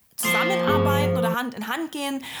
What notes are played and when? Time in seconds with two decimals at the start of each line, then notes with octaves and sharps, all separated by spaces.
0.25 F3 A#3 C7
0.68 G2 A3 C4 G#4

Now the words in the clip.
zusammenarbeiten nee. oder Hand in Hand gehen.